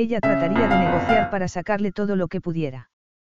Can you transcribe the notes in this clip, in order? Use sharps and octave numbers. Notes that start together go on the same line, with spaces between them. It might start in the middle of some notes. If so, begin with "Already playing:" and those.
C#3 E5
F2
F5
G1
F5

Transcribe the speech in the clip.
ella trataría de negociar para sacarle todo lo que pudiera.